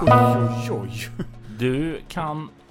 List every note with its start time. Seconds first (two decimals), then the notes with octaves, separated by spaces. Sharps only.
0.07 A#2 B3 D#5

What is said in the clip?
Oj, oj, oj. Du kan.